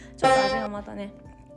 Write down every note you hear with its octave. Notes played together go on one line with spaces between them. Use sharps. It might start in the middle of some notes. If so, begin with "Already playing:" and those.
C4